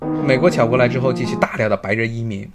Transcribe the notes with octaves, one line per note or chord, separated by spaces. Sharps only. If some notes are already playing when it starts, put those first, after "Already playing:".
D#3 B3
A#3
D#3 A#3
A#3
F3
F3
G#3